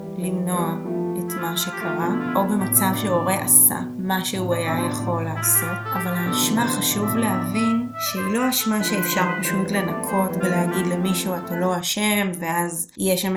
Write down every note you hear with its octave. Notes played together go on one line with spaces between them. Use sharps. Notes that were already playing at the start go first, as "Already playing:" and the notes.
Already playing: E3 G3
E3 G3
G3 B3
F3 A3
E4
F4
E4
F4
G4
F3 A3 F4
B2 D3
E4
F4
B2 E4
B2
A2 C3 G4
B2 E5
B2 D3 D5
C3 E3
B2 D3
B2
B2
A2 C3
D5
B2 D3 E5
C5
D5
A2 C3 D5
E4
F4
G4
F4
A4
G4
F4
G4
B2 D3 A4
C3 E3
B2 D3 C5
B2
A2 D5
B2 E5
D5
B2 D3
E5
D5
E5
E5
D5
C5
B4
A4
D3 F3 B4
C5
B4
C5
E3 G3 B4
C5
B4
E3 G3 C5
G3 B3
D5
A3 C4
G3 B3 C5
E3 G3
B3 F4
F3 A3
F4
C4 G4
C4
A4
C4
A4
A3 C4
B4